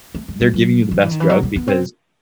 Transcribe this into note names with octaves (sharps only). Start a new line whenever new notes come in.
A3
G#3
G3
F#3
F3
E3
D#3
E3
F#3
G3
B3
C4